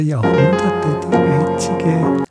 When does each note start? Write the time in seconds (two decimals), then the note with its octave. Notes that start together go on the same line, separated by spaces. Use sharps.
0.23 F#2 F3 G#3 A#4
0.33 A#4
0.38 C5
0.53 G#4
1.12 F#2 C#3 F3 A#3 A#4
2.02 C#3 F#3 C#4